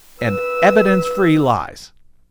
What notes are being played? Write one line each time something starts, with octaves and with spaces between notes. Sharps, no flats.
B4 E6